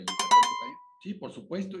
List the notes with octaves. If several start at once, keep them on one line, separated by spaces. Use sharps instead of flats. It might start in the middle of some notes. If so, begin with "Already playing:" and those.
C6
C6
B5
C6